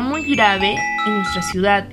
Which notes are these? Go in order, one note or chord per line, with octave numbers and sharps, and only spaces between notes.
E7
D7
G#5
B6
E6
F6